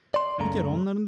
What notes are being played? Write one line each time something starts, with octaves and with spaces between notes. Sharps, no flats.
D5 C6
C#2 F#2 C#3 A3 A#5